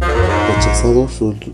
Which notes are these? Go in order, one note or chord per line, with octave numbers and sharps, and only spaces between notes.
F3
D3
A#2
F#3
G#2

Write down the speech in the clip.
rechazado sus,